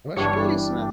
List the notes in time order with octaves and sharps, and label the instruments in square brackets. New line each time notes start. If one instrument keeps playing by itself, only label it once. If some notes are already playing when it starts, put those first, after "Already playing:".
[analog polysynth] G1 G2 E3 G3 D4 C#5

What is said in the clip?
Eu acho que é isso, né?